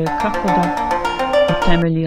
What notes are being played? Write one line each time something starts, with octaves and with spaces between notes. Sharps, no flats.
D3
A#3
F3
D3
D3
A#3
F3
A#4
C4
D5
F3
A#4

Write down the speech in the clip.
je kako da utemelji